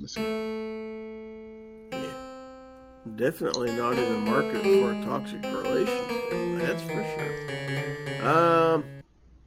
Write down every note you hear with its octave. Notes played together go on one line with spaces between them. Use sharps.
A3
C4
C#4
A#3
B3
A3
G#3
G3
G#3
C4
C4
B3
A#3
F3
E3
D#3
D3
C#3
C#3
D3
C#3